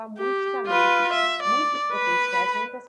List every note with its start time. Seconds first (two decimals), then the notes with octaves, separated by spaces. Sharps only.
0.19 G4
0.67 F4 B4
1.13 E5
1.43 D5
1.93 B4 B5